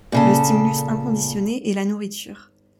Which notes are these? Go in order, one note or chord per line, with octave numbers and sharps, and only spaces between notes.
A#2 C#3 A4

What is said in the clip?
le stimulus inconditionné est la nourriture.